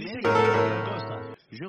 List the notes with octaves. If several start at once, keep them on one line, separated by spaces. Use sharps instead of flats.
A2 A#4
A4
A#4
A2